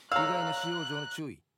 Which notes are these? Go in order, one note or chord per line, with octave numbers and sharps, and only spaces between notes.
C#5 F5 A#5 E6 F#6